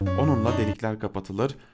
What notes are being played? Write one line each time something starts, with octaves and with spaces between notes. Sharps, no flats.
G2
F#2 C#4
D#4
D4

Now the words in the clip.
Onunla delikler kapatılır,